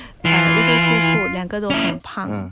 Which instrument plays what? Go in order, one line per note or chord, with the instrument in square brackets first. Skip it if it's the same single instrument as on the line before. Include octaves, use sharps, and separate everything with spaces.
[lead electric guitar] E3 [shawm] F4
[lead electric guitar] C#4 E4